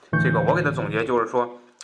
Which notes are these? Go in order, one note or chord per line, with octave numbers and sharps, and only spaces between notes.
D2 A2 D3 E3 C#6 G6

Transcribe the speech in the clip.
这个我给他总结就是说，